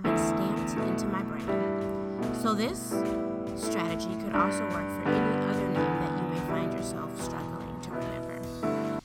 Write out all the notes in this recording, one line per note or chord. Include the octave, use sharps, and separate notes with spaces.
E2 D3 A3 E4
B2 A3 E4
G2 G3 E4
B2 A3 E4
A2 G3 B3 E4
A2 A3 E4
G2 G3 D4
G2 D3 G3 B3
E2 D3 B3
B2 G3 E4
E2 B2 B3
B2 B3 E4
G2 D3 A3 E4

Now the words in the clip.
been stamped into my brain. So, this strategy could also work for any other name that you may find yourself struggling to remember.